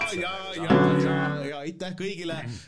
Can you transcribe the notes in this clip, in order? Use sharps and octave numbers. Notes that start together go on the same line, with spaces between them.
D7
D3 F#3 B3 C#4 F#4